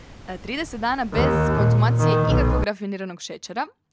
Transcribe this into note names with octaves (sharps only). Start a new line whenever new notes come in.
D#2
A#2
D#3
B1